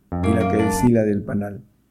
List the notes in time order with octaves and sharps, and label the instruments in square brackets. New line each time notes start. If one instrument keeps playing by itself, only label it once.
[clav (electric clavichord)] F2
[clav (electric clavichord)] F#2 [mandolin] A#3
[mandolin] A#3
D4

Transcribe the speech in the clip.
y la que destila del panal.